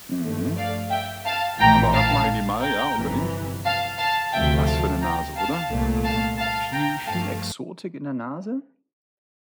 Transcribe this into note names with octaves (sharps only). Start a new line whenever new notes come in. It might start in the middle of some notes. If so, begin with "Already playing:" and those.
G2 F3 A3
D5 F5
E5 G5
F5 A5
A#1 A2 E3 G5 A#5
F5 A5
G5 A#5
G1 F2 C3 E3
F5 A5
F5 A5
D2 C3 F3 A3 E5 G5
F5 A5
G5 A#5
F5 A5
C2 A#2 A3
F5 A5
F5 A5
G5 A#5
G2 F3 A3 F5 A5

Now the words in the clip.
Mhm. Aber darf mal- minimal, ja, unbedingt. Was für eine Nase, oder? viel, viel Exotik in der Nase.